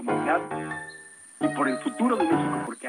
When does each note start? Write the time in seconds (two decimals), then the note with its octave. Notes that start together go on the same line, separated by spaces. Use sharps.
0.08 G#2 D#3 F4 F#5 B5
0.51 D#2
0.71 A6
1.41 D3 D#5
2.16 C5 G#5
2.30 F1 C2 F2 D3 B5